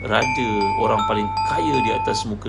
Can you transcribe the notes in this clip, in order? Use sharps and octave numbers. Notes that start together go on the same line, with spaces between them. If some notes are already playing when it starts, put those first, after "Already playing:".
Already playing: C#7
A5 D7
A5
E6
A5
A5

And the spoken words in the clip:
raja orang paling kaya di atas muka